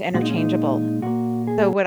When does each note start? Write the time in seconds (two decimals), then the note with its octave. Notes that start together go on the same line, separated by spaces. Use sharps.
0.14 A#2 G#3 F#4
0.23 D#4
0.30 C#4
0.38 D#4
1.02 A#2 A#3 F#4
1.47 G#4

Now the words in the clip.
interchangeable. So what